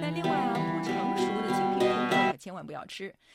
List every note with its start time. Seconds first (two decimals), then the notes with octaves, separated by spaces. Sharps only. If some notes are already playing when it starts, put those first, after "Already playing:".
Already playing: E3
0.24 G3 B3
0.55 E3
0.86 G3 B3
1.18 B2
1.48 G3 B3
1.80 B2 D#5
2.11 G3 B3 E5